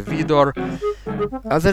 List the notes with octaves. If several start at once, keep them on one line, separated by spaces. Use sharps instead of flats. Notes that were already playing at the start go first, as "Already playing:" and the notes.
C#3 E3 G#3 C#4
E4
E2 C3 F#3 C4 F#4
G#4
F#2 C#3 G#3 D#4 A4
G#4
C4
A3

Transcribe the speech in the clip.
Widor. Other